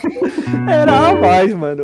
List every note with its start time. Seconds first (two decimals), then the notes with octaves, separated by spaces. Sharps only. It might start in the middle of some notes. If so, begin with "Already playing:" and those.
0.47 B2
0.88 F#2 D#4 G#4 D5